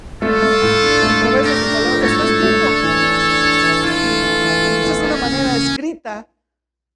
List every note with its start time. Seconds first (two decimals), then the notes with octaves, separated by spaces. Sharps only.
0.22 A3 F4 A4
0.43 A3
0.62 A2
0.83 D4
1.03 A3
1.22 A3
1.42 D4 G4 A#4
1.63 D4
1.82 F3
2.02 A2 A4 C#5
2.23 A3
2.43 A3
2.63 D4
2.83 E3
3.02 D4
3.22 D4
3.43 D4
3.63 E3
3.83 E3 F4 A4
4.04 A3
4.24 E3
4.44 E3
4.63 A3
4.84 E3
5.03 A#3 C#4
5.24 C#3
5.44 C#3